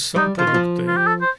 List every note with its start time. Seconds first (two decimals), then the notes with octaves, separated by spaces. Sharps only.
0.16 G3 D#4
0.39 F3 F4
0.47 D#3
0.54 F3
0.88 F4
0.97 G4
1.07 A4
1.21 C5